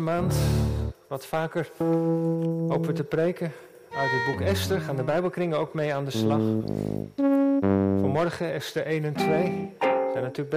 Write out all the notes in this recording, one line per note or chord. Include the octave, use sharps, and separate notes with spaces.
D2 A2
E3
A#4
F#2
D#3
A2
G#1
C#4
G2
E2 G2 G4
C#4 G4 A4 C5 G5 A#5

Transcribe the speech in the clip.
maand wat vaker hopen we te preken uit het boek Esther. Gaan de Bijbelkringen ook mee aan de slag. Vanmorgen Esther 1 en 2 zijn natuurlijk